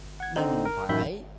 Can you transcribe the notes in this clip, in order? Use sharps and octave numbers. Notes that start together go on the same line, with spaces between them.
F#5 G#6
D3 C4 D#4
A#4
A1 F#2 D#3 E5 B5 G6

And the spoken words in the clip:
đành phải